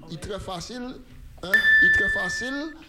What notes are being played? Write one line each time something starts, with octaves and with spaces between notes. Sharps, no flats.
A6